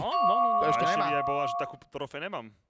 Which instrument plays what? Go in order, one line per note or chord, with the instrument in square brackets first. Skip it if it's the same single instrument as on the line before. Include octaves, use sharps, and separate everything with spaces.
[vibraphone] F5 C#6 D6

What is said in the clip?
No, no, no. no. To ešte nemá. by aj bola, že takú trofej nemám.